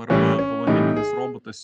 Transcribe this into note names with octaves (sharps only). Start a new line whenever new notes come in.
A2 E3 G3 C#4
C#4
A2 E3 G3 D#4
G#4